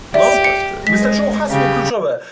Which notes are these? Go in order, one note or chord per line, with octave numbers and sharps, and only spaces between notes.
G4 D5 E5
C#7
G#3 B6
C#3 G4